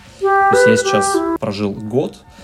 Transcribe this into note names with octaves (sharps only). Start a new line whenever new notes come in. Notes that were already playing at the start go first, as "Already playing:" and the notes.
G4
B4
G4
E4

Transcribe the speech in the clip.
То есть я сейчас прожил год.